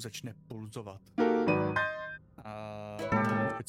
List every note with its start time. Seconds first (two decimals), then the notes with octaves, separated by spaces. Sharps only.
1.18 A#3 D#4 F#4 G4 A4 A#4
1.46 G#1 D#3 F#3 B4 D5 D#7
1.76 D#5 C6 G6 A6
2.99 E4 B4 C#5
3.12 A2 G#3 A#3 G4 A4
3.24 D#3 C#4